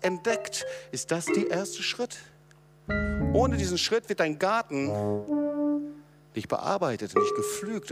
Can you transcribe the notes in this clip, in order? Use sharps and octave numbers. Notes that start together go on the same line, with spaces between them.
A5
G4 D#5 E5
C5
D#4 F4 G4 G#4
G#1 D2 G#3 D#5 F6 B6
E2 D3 A3 C#4
G#2
D4
G#4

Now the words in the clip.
entdeckt, ist das der erste Schritt. Ohne diesen Schritt wird dein Garten nicht bearbeitet, nicht gepflügt